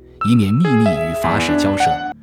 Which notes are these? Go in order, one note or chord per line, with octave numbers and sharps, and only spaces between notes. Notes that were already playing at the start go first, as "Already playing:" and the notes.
E6
G#4
E5
E2
D4
F#5